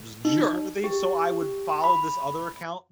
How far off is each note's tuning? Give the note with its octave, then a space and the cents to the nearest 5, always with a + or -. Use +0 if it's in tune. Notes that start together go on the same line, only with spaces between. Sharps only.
D#4 -30
G4 +10
B5 +0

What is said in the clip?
was Sure. newsworthy. So I would follow this other account